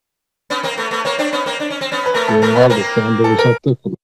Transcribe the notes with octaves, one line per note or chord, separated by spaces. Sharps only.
B3 C#4
A#3 C4
A3 B3
A3 B3
A#3 C4 C#5
C4 D4
B3 C#4
A#3 C4
D4
C#4
C4
B3 C#4
B4
A3 B3 A#4
A4
A3 B3 A#4
B4
A#3 C4 A#4
A4
A#4